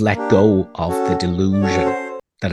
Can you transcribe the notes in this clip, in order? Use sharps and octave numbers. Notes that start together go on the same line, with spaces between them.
A#3 D4 G4
C#4 F#4 A4
D5
C#4 F#4 A4 C#5
C5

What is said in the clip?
let go of the delusion that